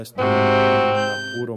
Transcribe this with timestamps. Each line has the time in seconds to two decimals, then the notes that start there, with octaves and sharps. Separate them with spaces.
0.18 G#2 C3 C4 F#4
0.96 G6